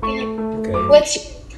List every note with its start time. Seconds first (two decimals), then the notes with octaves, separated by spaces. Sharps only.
0.02 A3 C#6
0.21 A3
0.38 A3
0.57 A3
0.74 F#3 D6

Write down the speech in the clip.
Yeah. Okay. What's